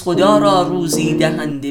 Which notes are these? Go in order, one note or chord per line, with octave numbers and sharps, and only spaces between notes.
D3 F3 G#3 D#4 G4
D#3 A#3 F4 A#4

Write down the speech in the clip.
خدا را روزی دهنده